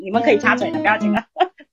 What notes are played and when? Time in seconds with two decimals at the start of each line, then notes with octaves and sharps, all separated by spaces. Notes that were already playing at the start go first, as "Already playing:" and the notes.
0.14 A#3
0.30 D4
0.43 B3
0.61 E4
0.74 D#4
0.87 E5
1.01 G#3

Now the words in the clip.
你们可以插嘴的，不要紧的。